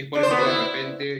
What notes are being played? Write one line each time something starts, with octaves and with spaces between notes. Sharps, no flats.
D4
C5
B3
F#4
E4